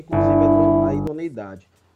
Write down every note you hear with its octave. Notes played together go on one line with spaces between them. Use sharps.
G1 E4